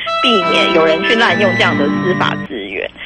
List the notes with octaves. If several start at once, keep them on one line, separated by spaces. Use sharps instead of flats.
E5
G3 E4
A6
A#2 B6
G2 D3 A#6